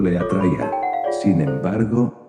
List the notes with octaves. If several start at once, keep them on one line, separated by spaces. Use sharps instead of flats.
F4 A4 C#5 D6
C#6
B5
D#4 G4 A#4 C#5 A5
G5
F#5
F5
F4 G#4 C#5 D5
E4 A4 C5